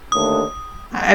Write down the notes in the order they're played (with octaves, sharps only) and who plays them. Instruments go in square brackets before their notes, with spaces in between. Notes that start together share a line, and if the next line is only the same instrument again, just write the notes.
[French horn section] D#2 D3 A3 [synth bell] D#6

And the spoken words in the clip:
I